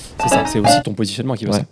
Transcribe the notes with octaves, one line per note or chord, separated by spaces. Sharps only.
F3 A5
G3 C#4 E4 A4 C#5
D#4
D4 F5 G#5